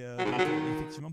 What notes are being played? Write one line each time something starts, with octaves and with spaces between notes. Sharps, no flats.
F#3
G#2
B2
F#3
D#3